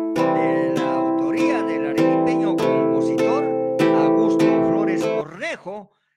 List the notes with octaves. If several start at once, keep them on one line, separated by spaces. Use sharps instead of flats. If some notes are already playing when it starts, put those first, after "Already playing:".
Already playing: A3 E4 A4
C3 E3 G3 C4
C4 E4 C5
A3 C4 E4
E3 G3 C4
C3 A3 E4
C4 A4 C5
E3 A3 E4 G4
E3 A3 C4 G4
A3 E4 C5